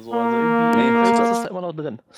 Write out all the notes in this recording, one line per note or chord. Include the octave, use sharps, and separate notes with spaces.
A#3